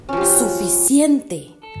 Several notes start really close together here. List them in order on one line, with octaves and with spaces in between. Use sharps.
C#4 F3 G4 F4